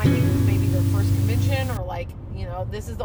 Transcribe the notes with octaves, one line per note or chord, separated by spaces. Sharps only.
G2 B2 E3 C#4